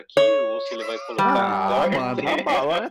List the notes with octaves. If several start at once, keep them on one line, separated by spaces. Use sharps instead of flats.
C#5
G3